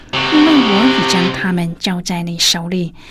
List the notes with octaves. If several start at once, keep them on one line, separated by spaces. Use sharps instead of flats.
C3 F#4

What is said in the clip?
因为我已将他们交在你手里，